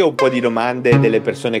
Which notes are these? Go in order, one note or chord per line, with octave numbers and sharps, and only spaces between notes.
C5
C#3